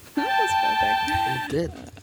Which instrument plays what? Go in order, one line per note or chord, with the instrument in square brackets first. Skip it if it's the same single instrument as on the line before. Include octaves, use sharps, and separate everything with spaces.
[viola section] G5 A5